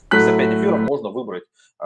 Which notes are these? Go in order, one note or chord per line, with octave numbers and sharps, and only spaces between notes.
A2 F#3 A3 F#6 B6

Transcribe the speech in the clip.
То есть за 5 эфиров можно выбрать